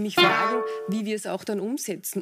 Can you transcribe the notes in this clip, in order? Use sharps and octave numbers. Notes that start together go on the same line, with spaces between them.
F4
F#3
A3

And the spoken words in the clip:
mich fragen, wie wir es auch dann umsetzen.